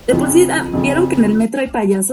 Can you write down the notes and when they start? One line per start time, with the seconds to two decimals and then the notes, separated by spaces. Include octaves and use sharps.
0.11 F2 C#3 F3
0.73 F2 C#3 F3